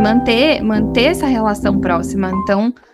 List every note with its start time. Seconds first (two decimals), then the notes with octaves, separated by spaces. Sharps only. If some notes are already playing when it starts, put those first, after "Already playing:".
Already playing: C2 C3 E3 B3 G5
0.75 C2 C3 E3 B3
1.62 E2 C3 E3 A3 C4
2.33 C6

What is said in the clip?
manter, manter essa relação próxima. Então,